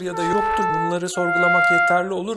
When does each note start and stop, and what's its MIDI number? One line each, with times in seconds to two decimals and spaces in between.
0.14 0.92 69
1.15 2.05 77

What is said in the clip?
ya da yoktur bunları sorgulamak yeterli olur